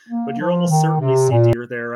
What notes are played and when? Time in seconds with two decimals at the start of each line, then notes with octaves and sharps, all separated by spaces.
0.09 A#3
0.39 F3
0.69 D#3
1.00 C3
1.30 A#2